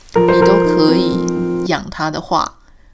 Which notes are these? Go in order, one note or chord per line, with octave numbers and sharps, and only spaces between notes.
F3 A#4
C5
F3 A#4
D#4
C4
F3
F3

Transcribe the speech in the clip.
你都可以养他的话，